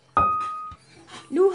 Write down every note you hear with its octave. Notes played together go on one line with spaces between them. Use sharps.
D#6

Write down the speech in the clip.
Lu